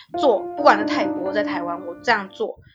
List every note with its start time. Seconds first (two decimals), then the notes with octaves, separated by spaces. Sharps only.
0.14 F4
0.59 D#4
0.80 D4
0.95 D#4
1.02 D4
1.26 D4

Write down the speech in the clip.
做，不管在泰国或在台湾，我这样做